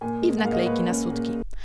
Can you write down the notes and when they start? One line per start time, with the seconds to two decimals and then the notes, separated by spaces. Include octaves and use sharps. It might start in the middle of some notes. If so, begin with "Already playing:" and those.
0.01 A#2 G#5
0.22 G#3
0.38 F#5
0.45 A#2 F5
0.52 D#5
0.60 C#5
0.66 A#2 B4
0.88 C#4
1.11 A#2